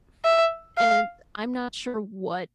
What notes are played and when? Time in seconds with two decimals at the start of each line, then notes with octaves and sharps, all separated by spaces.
0.25 E5
0.78 F5